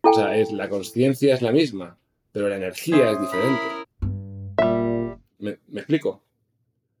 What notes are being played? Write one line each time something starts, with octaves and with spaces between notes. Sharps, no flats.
E4 A4 G5 G#5
C#4 C5 E5 D#6
E4 A#4 B5
G2
F#1 A#2 G3 E5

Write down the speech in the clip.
O sea, es, la consciencia es la misma, pero la energía es diferente. ¿Me, explico?